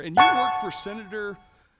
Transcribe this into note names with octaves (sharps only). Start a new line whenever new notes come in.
F#5 A5 C#6